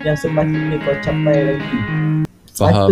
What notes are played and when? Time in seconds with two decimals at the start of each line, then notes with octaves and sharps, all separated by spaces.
0.01 C#4
0.27 D#3
0.54 C#4
0.81 G#3
1.07 D#3
1.34 C#4
1.60 G#3
1.88 D#3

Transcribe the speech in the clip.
yang sepatutnya kau capai lagi Faham.